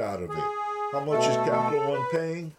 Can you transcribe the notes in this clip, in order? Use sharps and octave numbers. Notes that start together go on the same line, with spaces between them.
G#4
B2 A3 A4
A4
B4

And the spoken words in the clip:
out of it. How much is Capital One paying?